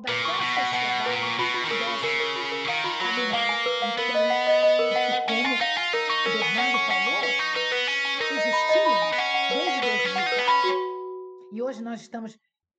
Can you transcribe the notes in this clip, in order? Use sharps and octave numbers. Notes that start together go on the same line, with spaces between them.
A#2 B4
C#6
B2 C#6
F#5
B2 F#5
F#5
A#2 B4
C#6
B2 F4
F4
D#3
C#3 A#4
F4
C#3 A#4
A#4
F4
A#4
D#3 F5
F4
F#3 F4
B4
A#3 F5
G#5
B4
F5
B3 A#4
D#5
F#5
D#5
D#5
A#4
F#5
F#5
C#4 G#5
F4 G#5
D#4 F5
F4 G#5
D#4 A#4
D#4 C#6
C#4 A#4
B3 G#5
C#4 F#5
C#6
C#4 F#5
C#6
C#4 B4
D#4 C#6
D#4 B4
B3 B4
C#4 G#5
G#5
D#4 A#4
D#5
B5
D#5
B5
G#5
B3
C#4 F#5
F#5
B4
F#5
B3 B4
B4
C#4
F4 F#5
D#4
B4
B3
C#4 B5
F#4